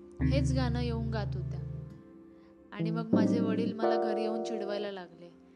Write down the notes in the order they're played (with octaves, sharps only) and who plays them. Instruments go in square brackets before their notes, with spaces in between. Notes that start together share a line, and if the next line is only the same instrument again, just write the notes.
[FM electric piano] D2 C3 D#3
[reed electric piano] E3
A2 F#3 G3 C4 D4 D#4
F4 A#4 D5 E5 F#5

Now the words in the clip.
हेच गाणं येऊन गात होत्या. आणि मग माझे वडील मला घरी येऊन चिडवायला लागले